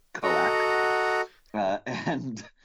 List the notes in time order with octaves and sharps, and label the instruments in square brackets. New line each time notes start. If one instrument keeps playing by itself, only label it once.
[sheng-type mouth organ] F#4 A4 D#5 F#5 A#5